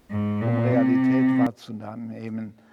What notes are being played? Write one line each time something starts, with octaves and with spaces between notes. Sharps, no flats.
G#2
A#2
C3